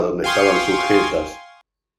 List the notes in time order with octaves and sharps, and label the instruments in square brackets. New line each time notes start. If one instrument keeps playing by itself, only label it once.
[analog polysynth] F5 G5 G#5 C6 C#6 D#6